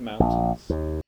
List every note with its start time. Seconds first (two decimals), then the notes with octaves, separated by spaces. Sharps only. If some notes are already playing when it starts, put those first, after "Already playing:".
0.20 A#1
0.70 D#2